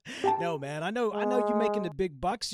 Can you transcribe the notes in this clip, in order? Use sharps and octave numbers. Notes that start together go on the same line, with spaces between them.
G4 G5 A5
G#3